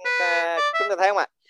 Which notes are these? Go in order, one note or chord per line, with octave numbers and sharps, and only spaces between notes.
B4
D5
E5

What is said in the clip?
Uh, chúng ta thấy không ạ?